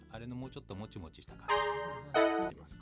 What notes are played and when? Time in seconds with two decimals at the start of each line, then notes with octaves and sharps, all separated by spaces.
1.48 G#4 D5 A#5 C6 G6
2.14 E4 A4 D#5 F#5